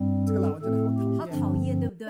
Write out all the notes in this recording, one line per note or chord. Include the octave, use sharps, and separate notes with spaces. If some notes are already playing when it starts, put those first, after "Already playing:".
Already playing: G2 G3 C4
A4
A2 A3 C4 A4
G4
G2 D3 F3 C4 D4